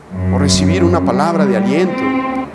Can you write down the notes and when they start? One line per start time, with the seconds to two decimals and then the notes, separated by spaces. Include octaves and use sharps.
0.12 F#2
1.08 G3
1.90 C4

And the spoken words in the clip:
o recibir una palabra de aliento